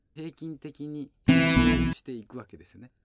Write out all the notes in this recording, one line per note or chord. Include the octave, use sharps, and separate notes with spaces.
E3 C4
B1 B3